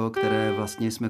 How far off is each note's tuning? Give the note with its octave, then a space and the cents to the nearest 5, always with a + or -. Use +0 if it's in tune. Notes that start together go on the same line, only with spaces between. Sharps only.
G4 -10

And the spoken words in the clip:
které vlastně jsme